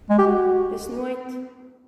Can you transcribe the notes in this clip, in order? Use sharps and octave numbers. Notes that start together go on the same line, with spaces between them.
G#3
G4
F#4